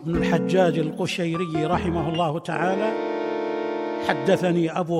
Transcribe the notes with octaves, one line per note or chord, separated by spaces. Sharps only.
F#3 A3 C4 A4 B4
D6
F4
E1
F4
F7
D3 A3 D#4 F4 A#4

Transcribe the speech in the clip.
بن الحجاج القشيري رحمه الله تعالى حدثني أبو